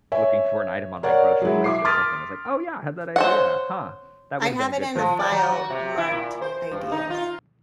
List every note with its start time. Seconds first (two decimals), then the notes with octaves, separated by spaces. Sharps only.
0.12 C#5 E5 G#5
1.03 A#4 C#5 D5 F#5
1.42 F#3 G#3 E4
1.64 E5 D6 C7
1.85 C6 D6 D#6 F6 A6 B6
3.16 C5 C#5 F#5
4.95 F3
5.19 D5
5.32 F#3
5.52 F#4
5.70 C3
5.98 E4
6.12 A#2
6.41 C5
6.71 G2
6.92 D#4
7.10 F4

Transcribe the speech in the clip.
looking for an item on my grocery list or something. I was like, oh yeah, I had that idea, huh? That I would've it in a file marked ideas.